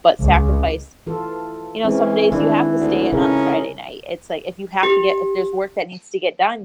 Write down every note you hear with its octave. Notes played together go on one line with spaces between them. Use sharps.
C#2
E3 F4 A4
E3 G#3 C4 C#4
D#3 E3 D4
D2
C#3 C#4 D#4 A4 A#4
G4